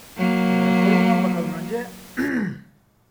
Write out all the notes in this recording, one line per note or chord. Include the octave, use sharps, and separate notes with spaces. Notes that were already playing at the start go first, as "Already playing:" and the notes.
F#3 A#3